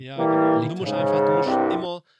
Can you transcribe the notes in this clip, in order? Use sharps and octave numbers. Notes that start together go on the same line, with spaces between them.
E3 G3 A#3
G#2 C#3
C2 G2 C3